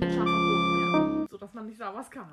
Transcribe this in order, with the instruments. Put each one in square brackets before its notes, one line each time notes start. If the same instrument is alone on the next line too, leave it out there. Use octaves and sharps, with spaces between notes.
[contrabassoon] C#2 [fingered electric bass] F3
[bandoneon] D6
[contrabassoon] C#2 [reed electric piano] D#4